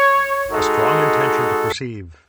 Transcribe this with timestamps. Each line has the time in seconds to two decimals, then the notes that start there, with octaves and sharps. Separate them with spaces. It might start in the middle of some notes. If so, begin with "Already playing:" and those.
Already playing: C#5
0.51 G#3 D#4 F#4 A4